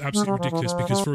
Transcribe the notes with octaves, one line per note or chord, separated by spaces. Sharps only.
G#3
G3
F3
E3
F3
G3